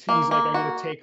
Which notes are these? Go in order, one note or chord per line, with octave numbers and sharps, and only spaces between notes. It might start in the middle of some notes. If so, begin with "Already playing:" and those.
A#3
A#3
F#4